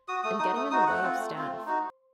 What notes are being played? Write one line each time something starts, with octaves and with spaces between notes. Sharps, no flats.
F#4 D#6
A3 D#6
D#4 F#4 D#6
A3 D#6
D#4 F#4 D#6
A3 F#5
C4 F4
A3
C4 F4
A3
D#4 F#4